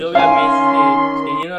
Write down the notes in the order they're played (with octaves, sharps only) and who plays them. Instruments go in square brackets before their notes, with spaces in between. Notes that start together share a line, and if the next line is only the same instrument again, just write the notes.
[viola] D#3 C6 [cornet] C#4 [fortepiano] F5 G#5